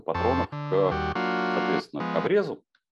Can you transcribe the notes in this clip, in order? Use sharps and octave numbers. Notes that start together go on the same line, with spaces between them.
F2 C4 A4 A5 C#6
D3
D#2 G3 F#4 G4
F#3 A#3 D4 F4 F#4
F3 G#3 B3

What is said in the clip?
патронов к, соответственно, к обрезу.